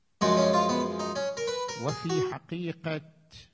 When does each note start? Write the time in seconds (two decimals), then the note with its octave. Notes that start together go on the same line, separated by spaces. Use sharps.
0.21 F#2 F3 G#3 F#4
0.37 C#4
0.53 F4
0.69 B3
0.99 D#4
1.15 C#4
1.37 A#4
1.47 B4
1.69 A#4
1.89 G#4
2.10 F#4